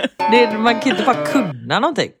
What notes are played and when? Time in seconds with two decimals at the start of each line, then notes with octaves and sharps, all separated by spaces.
0.19 F#3 A5
0.35 C4 D#4
0.50 F#3
0.66 C4 D#4
0.82 D3
0.97 F#3 A#3 D#4
1.13 D3
1.28 F#3 A#3 D#4